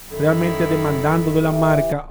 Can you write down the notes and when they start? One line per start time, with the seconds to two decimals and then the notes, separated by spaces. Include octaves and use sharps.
0.11 F#2 D#3 E4 A4
1.43 E3 E4 G4